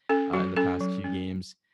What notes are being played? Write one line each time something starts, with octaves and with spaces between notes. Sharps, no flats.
C#4 A4
F#3 F#4
C#4 A4
F#3
C#4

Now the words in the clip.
uh, in the past few games.